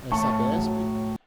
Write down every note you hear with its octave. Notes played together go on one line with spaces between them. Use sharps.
A2 A5 C#6
F#3